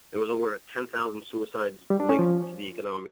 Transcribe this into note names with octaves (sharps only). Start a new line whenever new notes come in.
G3
D4
C#4
F3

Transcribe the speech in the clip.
there was over 10,000 suicides linked to the economic